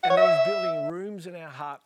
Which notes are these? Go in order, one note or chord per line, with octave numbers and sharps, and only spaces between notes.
F#5
C#5
E5